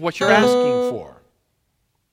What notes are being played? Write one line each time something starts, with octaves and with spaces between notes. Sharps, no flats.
C#4
A3
G#3
B3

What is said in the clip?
what you're asking for.